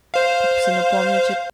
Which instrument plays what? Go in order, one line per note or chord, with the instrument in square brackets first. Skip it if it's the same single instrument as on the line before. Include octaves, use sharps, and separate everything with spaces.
[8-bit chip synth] C5 F5